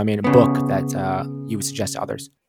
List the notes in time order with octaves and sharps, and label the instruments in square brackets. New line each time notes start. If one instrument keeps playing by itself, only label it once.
[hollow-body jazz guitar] C#3 B3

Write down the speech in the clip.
I mean, a book that uh, you would suggest to others.